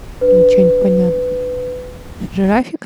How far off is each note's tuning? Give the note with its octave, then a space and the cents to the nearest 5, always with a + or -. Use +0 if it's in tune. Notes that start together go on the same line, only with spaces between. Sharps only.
D4 +0 B4 +20